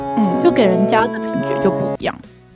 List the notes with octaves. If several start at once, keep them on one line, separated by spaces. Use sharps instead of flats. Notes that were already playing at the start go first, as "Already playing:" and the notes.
Already playing: C#3 C#4
B2
A3
E4
C#3
G#3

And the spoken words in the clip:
嗯，就给人家的感觉就不一样。